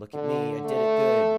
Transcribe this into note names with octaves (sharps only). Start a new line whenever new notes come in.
D3
A3